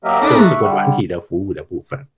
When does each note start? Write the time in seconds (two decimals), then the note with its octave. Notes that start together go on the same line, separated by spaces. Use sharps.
0.04 F#3 A#3 G4 A#4 D#5 E5
0.22 D#4 A4 B5 D6
0.39 E5 C#6 F#6
0.60 D3 G3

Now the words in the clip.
就这个软体的服务的部分。